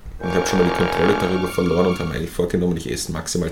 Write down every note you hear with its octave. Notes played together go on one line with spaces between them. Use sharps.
F1 A#4 G#5 C#6 D6 F6 G6